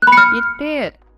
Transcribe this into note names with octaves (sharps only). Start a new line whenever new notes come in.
F#6
B5
C#7
F6